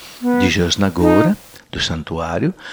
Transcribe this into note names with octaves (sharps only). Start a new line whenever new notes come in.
B3
D#4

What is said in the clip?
de Jasnagora, do santuário,